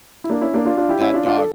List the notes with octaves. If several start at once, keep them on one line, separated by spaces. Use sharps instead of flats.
E4
A#3 D4
C#4 E4
A#3 D4
D4 F4
D4 F4
E4 G4
C#4 E4
D4 F4
D4 F4
A4